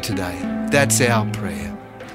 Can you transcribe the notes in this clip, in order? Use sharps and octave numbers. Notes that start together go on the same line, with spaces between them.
C#4
A3
A2
G#3
G#3